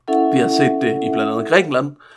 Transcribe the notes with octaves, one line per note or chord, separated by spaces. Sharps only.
C#4 E4 A4 E5 F#5